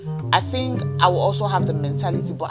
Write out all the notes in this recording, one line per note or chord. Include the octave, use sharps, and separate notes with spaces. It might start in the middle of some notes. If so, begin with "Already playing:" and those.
D#3
A#2
F#2
A2
C#3
F3